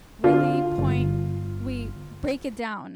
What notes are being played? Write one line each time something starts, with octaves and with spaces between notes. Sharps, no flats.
D3 F4
G1